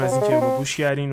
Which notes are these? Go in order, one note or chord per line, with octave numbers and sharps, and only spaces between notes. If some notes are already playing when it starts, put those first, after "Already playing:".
F#3
C4
G#3
D#4
C4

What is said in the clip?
از اینکه به ما گوش کردین.